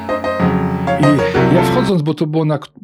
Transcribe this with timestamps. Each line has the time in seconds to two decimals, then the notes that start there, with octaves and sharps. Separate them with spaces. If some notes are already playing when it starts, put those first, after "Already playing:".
Already playing: F#2 A3
0.09 C5 D#5
0.24 C5 D#5
0.40 F2 C#3 F#3
0.87 C#5 F5
1.03 C5 D#5
1.18 A#4 C#5
1.34 C2 C3 F#3 F#4 A#4
1.58 F4 A4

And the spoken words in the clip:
I ja wchodząc, bo to było na,